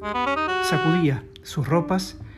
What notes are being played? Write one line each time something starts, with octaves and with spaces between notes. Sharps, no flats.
G#3
B3
C#4
D#4
F#4